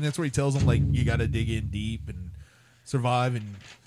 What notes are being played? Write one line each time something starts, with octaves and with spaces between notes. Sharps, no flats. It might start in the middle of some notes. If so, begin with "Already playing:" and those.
D2 G2 C#3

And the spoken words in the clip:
That's where he tells them like you got to dig in deep and survive, and